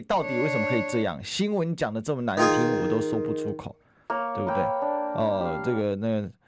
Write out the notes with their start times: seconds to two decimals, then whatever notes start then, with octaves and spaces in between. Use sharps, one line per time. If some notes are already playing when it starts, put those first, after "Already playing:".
0.20 D4 C#5
2.37 D#3 F4 G#4
4.10 A#3 C#5
4.46 A#3 B4 G5 E6
4.82 D4
5.41 G4 F5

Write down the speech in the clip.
到底为什么可以这样？新闻讲的这么难听，我都说不出口，对不对？哦，这个那个